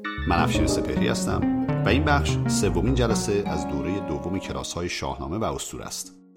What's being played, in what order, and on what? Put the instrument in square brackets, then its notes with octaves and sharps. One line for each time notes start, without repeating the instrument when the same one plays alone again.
[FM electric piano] D6 E6 F#6 A6 A#6 C#7
C#2 A6
B2 G#3 A3 B3 B4
G1 D2 D3 D#4 C5 C#5
D4 G4 G#4 D#5
[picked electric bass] F#3
E1
C4
D3
E2
D#2
C3
A#3
G#1
B1
F#3
[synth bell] F3 F#5 [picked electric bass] G3 [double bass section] C#4 [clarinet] G#5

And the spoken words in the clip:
من افشین سپهری هستم و این بخش سومین جلسه از دوره دوم کلاس های شاهنامه و استوره است